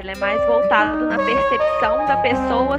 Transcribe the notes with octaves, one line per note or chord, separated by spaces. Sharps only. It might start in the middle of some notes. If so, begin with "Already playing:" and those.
D5
D#4
C#5
D#5
G#5
C4